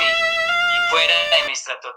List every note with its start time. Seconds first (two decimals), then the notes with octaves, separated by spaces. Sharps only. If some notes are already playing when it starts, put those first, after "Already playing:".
Already playing: E5
0.49 F5
0.94 D5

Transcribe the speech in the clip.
y, y fuera de Mistrató